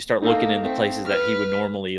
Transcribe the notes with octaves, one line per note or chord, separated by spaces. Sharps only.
A#3 D#4 A4 F5
A3 C4
B4 F6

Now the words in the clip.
start looking in the places that he would normally